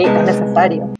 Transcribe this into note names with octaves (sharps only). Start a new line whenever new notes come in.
C2 G#3 B3 D#4 A5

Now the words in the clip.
Sí, es necesario.